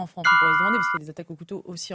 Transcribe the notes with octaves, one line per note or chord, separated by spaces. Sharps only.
B5 D6 F6 F#6 C7 F#7